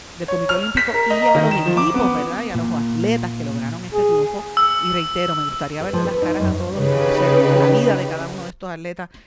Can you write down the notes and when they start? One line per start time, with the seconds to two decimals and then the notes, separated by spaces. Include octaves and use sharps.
0.28 C#5
0.49 F6
0.77 B6
0.94 A#4
1.10 D#5
1.22 A#5
1.35 D#3
1.51 E7
1.66 F3
1.77 D6
1.94 B3
2.55 A#2
3.93 G#4
4.57 E6
5.81 B4
5.93 F3
6.05 B4
6.22 D#4
6.40 F#2
6.75 C#3 D#4 G4 B4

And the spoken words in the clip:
del Comité Olímpico y a los equipos, ¿verdad? Y a los atletas que lograron este triunfo. Y reitero, me gustaría verle las caras a todos y conocer la vida de cada uno de estos atletas